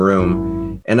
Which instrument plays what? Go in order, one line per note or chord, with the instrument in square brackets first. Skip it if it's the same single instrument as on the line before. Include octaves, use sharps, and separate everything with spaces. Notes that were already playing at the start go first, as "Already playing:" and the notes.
[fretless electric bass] G#1 F#2 [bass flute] E4